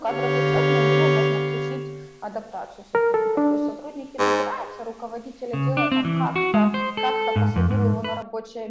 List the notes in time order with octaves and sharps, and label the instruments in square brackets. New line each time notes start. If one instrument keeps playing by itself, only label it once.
[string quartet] D3 B3 G4 C#5 F5
[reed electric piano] A#4
A4
D4
[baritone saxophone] G#2
[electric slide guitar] C#3
D4
C4
E3
F#4
G#3
C5
A4
G#2
F2
G#2
B4